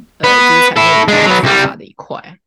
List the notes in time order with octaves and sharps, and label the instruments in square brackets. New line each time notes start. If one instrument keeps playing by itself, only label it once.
[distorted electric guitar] B3
E4 A4
G#3 D4
F#3 B3
C2 G3